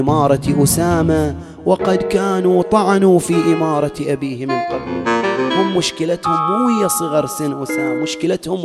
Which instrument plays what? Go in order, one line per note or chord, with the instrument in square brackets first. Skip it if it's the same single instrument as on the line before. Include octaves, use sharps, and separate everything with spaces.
[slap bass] B2 F3 A#3
D3
D#3 F#3 A3 A#3
D#2 A2
E2 C#4
[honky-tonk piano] F#3 G#3 E5 [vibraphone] A#4
[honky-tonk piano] E4 F#4 [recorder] G#4
[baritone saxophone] F4
C#2
F2
A#2
G3
C3
E4
[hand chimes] G#5 C#6 D#6 E6
D#4 B4 C7